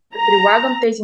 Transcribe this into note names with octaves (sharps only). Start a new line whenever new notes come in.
A#5